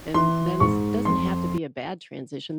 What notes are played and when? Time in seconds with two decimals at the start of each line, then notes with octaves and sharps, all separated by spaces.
0.14 E3 C6
0.60 G#2 C#6
1.05 F2 C6